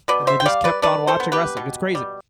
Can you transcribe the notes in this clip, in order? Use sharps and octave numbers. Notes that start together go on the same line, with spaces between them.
B2 B4 D5
C5 E5
G5
G3 D5 F5
B4 D5
D4 B4 D5
A4 C5
B3
G4 B4
B2
G3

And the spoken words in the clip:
And they just kept on watching wrestling. It's crazy.